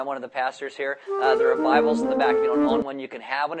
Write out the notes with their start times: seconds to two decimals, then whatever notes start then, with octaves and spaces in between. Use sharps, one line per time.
1.08 G4
1.24 A4
1.37 A#4
1.57 D#4
1.73 A#3
2.00 C4
2.22 A4
2.53 D4
2.69 A#3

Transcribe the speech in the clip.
I'm one of the pastors here. Uh, there are Bibles in the back. If you don't own one, you can have one.